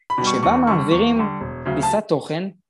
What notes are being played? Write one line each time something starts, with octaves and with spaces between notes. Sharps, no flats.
B5
B2 G3
C#6
E2 C#6
D3 G3 C#6
E2 C#6
D3 G3
E1
D2 C#3 F#3
A5